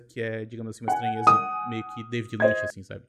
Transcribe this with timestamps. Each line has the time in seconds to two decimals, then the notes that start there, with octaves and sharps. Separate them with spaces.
0.88 F#5 G#5
1.27 D#6
2.40 C5 D#5 G#6